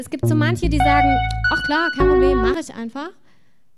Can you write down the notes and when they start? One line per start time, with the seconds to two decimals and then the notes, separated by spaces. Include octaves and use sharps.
0.23 A#2
0.64 A1
0.80 F#5
1.44 F#6
2.00 G#1 F#4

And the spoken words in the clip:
Es gibt so manche, die sagen, ach klar, kein Problem, mache ich einfach.